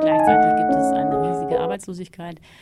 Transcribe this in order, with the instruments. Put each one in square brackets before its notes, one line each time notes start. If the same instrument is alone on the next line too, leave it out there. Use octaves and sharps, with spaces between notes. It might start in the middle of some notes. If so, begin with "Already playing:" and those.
Already playing: [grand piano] D#4
[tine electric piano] A5
G#5
[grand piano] A3 [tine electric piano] F#5
[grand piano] C#4
G#4
B4